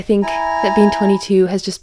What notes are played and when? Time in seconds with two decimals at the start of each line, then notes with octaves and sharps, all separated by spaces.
0.22 E4 G#5 A#5